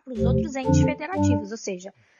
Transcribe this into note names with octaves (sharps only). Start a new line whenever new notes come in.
D2 C3 F3
F2 D3 F3 D4
G2 G3 D4